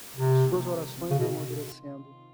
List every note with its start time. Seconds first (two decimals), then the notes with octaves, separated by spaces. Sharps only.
0.16 C3
1.11 C#3
1.19 B2